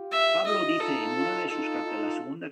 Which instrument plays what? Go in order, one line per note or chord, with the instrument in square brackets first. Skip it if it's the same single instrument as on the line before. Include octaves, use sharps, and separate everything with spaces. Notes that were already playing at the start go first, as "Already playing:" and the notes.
Already playing: [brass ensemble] F4 G4
[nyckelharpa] E5
[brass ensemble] E4 F#4 [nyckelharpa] D#5
[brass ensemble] D#4 F4 [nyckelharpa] A4
[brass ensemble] D#4 F4
[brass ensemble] D#4 F4 [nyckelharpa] A4
[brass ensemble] D#4 F4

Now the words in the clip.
Pablo dice en una de sus cartas, la segunda